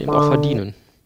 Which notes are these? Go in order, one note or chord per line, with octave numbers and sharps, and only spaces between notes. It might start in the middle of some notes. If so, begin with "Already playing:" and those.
D3